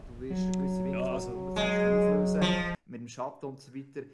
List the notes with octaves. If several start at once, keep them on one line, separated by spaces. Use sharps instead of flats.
F#3
G#3
F3